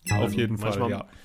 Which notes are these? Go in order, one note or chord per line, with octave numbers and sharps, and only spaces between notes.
G#2 G#5 B6 E7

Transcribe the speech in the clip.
Ja, auf also jeden manchmal, Fall, ja.